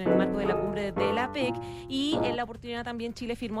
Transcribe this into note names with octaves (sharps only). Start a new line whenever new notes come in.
D3 F#3 C4 D#4 A4 B4
G#1 G#3 A4 D#6
G2 A4 B4 C#6
A#2
G2 A#2 G#3 D4